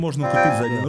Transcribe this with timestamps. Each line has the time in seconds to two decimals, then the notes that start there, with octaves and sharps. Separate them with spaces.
0.22 G3 C4 F4
0.36 G5
0.49 G#5
0.63 A#5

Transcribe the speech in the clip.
можно купить за 1 да.